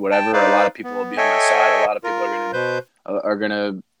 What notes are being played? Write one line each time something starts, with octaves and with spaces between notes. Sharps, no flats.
G5 A5
D#4 B4 C5 D5 F5
B3
A4 C#5 D#5 E5 G5 G#5
F4 A#4
B2 B4 C5 G6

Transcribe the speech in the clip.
Whatever. A lot of people will be on my side. A lot of people are gonna uh, are gonna